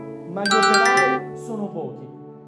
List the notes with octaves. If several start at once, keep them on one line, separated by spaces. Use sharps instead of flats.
G6
G4 E6 F#6
E6 F#6
F6 G6
A6 B6
A6 B6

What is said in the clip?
ma gli operai sono pochi.